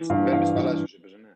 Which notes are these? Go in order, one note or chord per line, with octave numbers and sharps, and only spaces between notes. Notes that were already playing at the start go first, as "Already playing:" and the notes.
Already playing: E3
G2 F5
E3 F5
G2